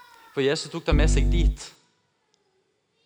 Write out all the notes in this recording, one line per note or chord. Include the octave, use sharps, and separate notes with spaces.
G1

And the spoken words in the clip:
For Jesus tok dem med seg dit.